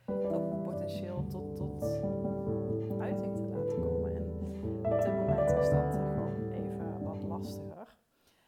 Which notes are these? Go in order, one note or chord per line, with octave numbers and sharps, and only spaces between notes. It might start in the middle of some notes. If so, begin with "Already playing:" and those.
G3 B4
D5
E3 E5
G3 E5
G2 D5
G3
D2
D3
D2
A2 D5
G3
G3
A2
A2
G3
G3
A2
D3 B4
A4
E2
B4
G3
G3
G3
A2
A2 E5
D5
E5
G3
D2 E5
D5
D2 B4
D5
D2
G3
A2
A2
G3
A2
G2 D4
G3
G3